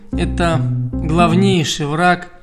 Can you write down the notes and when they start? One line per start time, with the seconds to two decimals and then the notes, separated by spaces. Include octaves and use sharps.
0.13 B1 C4
0.53 B2
0.92 B1 C4
1.19 A3
1.32 B2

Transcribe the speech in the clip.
это главнейший враг